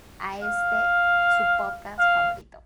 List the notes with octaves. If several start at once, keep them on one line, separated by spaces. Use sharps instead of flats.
F5
F5